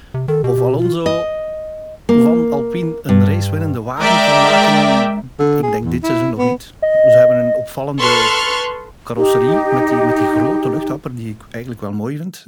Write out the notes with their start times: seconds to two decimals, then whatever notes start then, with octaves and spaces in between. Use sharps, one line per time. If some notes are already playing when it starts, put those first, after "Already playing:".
0.14 C3
0.28 D#3 A4
0.44 B2 G4
0.58 B2
0.78 F4
1.06 D#5
2.09 A#3
3.09 G2
4.00 G#3 A#4 D5 E5 G5
5.39 D3
5.63 G#4
5.85 E2
6.03 E4
6.38 B3
6.82 D#5
7.99 A4 B4 C6 C#6 F6 F#6
9.17 D#4 G4